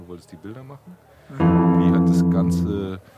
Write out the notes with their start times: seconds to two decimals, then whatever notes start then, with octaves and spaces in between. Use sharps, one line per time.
1.40 F2 E3